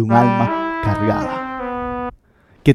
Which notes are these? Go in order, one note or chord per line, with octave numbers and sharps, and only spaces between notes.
G3
E4
D#4
C4
B3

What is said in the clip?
un alma cargada, que